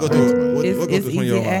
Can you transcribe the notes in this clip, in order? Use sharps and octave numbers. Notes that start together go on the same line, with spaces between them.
B3 A#4